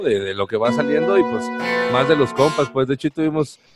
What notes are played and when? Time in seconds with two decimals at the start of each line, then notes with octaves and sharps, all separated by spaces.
0.65 A#3 F#4 B4
0.97 F#4 F#5
1.60 C3 F3 A3 E5 F#5 G#5
2.36 A#3 B3 F4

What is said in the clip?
De, lo que va saliendo y pues más de los compas. Pues de hecho tuvimos